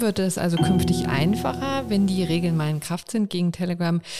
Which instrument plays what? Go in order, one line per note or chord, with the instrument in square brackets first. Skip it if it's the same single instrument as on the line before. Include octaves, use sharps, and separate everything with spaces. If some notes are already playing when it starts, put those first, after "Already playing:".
[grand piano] E2 B2 F3 F#5 G7